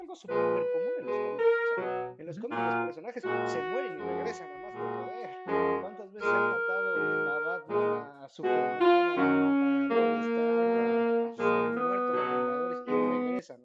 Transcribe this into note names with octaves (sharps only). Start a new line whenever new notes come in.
A#2 F3 G#3 B4
B2 G#3 B4
A#4
B2 F#3
A#2 F#3 F4
A#2 G#3 F#4
F#2 F3 G#3 F#4
A#2 G#3
F#2 F3 G#3
A#2 G#3 A#4
G#2 D#3 F#3
A#2 G#3
B2 G#3 F#4
F4
F#2 D#3 F#3 C#4
G#2 F#3 A#3
B2 F#3
A#2 F3 G#3 A#3
B3
B2 F#3
G#2 F3 G#3 B3